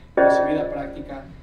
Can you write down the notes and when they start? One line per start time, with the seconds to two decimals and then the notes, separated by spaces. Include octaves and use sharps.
0.17 C#4 F4 G#4 C5 D5 D#5